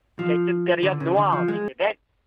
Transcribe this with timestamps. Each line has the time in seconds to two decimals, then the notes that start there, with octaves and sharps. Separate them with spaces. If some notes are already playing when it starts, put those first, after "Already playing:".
0.19 F3
0.83 D3
1.00 C#3
1.16 D3
1.32 F3
1.48 G#3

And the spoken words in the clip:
Été une période noire du Québec,